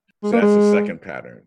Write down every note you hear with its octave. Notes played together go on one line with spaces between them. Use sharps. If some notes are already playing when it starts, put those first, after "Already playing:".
G#3
A#3
G#3